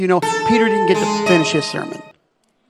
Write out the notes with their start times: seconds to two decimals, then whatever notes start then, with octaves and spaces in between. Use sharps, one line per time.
0.22 A4
0.94 G#3
1.26 D#5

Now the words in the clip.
you know, Peter didn't get to finish his sermon.